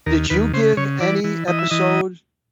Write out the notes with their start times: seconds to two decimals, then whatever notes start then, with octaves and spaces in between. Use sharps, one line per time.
0.06 D#2 A#4
0.30 D#2 B4
0.53 C#3 C5
0.77 C#3 C#5
1.00 E3 D5
1.24 E3
1.48 E3 D#5
1.59 E5
1.70 E3 D#5